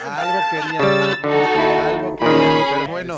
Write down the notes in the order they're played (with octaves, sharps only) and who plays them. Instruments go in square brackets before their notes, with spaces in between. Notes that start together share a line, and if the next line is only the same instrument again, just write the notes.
[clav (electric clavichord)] F5 [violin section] A5
[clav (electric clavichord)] C#3 G3 [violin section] E6 A6
[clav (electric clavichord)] D3 [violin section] D#4 F#4 A4
[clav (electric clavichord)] D#2 E4
[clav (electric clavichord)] A#2 D#3 [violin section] C#4 G#4 B5